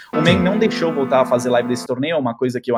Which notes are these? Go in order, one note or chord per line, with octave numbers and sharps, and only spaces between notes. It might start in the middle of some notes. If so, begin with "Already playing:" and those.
F3 A3 B3 E6